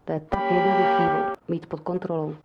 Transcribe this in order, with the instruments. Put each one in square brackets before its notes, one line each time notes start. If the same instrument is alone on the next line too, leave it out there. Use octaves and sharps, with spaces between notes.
[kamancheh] A#3 C#4 [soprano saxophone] G4 [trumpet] B5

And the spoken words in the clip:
To je tak jednoduchý mít pod kontrolou.